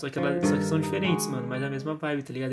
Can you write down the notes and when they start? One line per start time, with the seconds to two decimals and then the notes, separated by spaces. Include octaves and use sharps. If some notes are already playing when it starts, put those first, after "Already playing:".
0.18 F3
0.43 G2 D#3 A4
0.82 D#4
1.04 G#3 F#4
1.54 D5